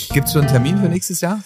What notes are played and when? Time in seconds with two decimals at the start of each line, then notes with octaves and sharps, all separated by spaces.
0.10 E2 A#2 D3 E3 A#3
0.42 C3 F3 G3 A3 G4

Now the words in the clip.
Gibt es schon einen Termin für nächstes Jahr?